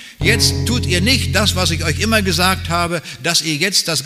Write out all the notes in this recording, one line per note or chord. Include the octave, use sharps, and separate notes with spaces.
F1 C#3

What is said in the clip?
jetzt tut ihr nicht das, was ich euch immer gesagt habe, dass ihr jetzt das